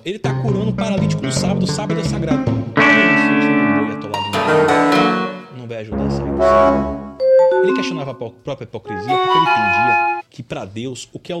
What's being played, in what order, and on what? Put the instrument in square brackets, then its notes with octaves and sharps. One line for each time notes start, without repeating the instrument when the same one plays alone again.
[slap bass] C3
B1
G3
G#1
C3
F#1
D3
E3
C#2
C4
A2
[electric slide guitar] D3 A3 C#4 D4
[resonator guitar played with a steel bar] A#5
G2 B2 A3
[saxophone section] D#3
[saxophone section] D3 E3 [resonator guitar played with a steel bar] F#5
[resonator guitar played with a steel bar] F#3 A#3
[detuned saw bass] C#2
[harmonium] C#4 E4 F#4
[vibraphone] C5
A5
F#4
C4
[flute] G#4
[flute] F#4 [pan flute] F#5
[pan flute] B5
[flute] F4 [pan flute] G#5